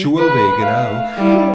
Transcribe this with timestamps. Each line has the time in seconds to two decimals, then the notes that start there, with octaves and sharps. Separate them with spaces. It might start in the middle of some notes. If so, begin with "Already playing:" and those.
0.18 B4
0.62 A3 F5
1.17 G3 E4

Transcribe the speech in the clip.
Schulweh, genau.